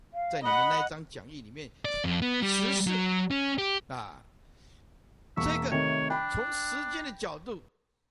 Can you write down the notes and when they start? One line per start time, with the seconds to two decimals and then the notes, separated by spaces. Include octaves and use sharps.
0.14 F5
0.43 D#5 F#5 B5
1.85 D5
2.04 F2
2.21 B3
2.42 G3
2.87 F#3
3.31 C#4
3.58 G4
5.37 E1 A#3 E5 C#6
5.71 C3 D#3 A3 C#5
6.10 D4 G5 B5